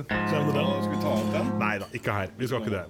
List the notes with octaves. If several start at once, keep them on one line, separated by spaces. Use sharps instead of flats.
G#2 F3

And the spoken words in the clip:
nevne ta, den? skal vi ta opp den? Nei da, ikke her. Vi skal ikke det.